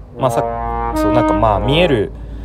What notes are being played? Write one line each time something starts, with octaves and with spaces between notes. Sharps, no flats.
A#2
D#4
G#2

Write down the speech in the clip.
まあさそうなんかまあ見える